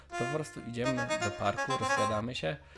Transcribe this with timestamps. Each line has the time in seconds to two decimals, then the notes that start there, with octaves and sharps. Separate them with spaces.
0.12 F4
0.85 D#4
0.97 C#4
1.09 D#4
1.21 F4
1.44 F4
1.57 C#4
1.70 C4
1.81 C4
1.89 C#4
1.96 C4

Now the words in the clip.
to po prostu idziemy do parku, rozkładamy się